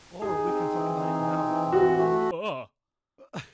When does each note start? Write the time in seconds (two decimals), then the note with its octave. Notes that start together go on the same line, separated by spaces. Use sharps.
0.22 D#4 G#4
0.47 C4
0.72 E3
0.97 D#4
1.22 C4
1.47 E3
1.73 E3 F#4
1.98 A3